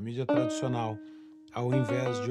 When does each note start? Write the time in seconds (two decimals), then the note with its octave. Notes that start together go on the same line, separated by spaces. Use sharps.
0.29 D4
0.36 D#4
1.72 D4
1.89 C#4
2.06 B3